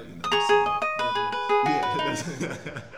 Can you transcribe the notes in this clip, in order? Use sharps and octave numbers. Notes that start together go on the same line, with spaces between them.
D#6
G#4 A#5 C#6
G#4
D#5
D#5
B4
G#4
B4
G#4
F#4
B4
D#4